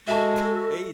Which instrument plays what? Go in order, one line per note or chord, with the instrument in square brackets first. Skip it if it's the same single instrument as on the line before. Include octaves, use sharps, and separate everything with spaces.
[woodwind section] G#3 [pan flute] F#4 [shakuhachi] A4 [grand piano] E5 A5